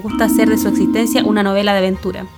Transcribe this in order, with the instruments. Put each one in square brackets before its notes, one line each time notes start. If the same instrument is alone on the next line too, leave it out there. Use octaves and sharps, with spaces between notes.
[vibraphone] A#3 C4 D#4 E4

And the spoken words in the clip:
gusta hacer de su existencia una novela de aventura.